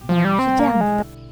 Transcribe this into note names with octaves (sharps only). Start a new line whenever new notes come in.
F3
G3
C4
A#3
G#3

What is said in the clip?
嗯、是这样子的，